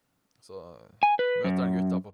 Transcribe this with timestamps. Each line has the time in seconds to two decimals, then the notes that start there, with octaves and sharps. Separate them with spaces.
1.03 G#5
1.19 B4
1.44 F#2